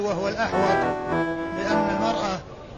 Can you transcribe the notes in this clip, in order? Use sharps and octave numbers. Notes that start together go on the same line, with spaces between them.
E3
F#2
F#2
E2 F#4 A4
B2 E4 G4
E2 D4 F#4
E2
E3 E4
E3
F#2
F#2
E3 D4
A2
E3
A2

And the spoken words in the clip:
وهو الأحوط لأن المرأة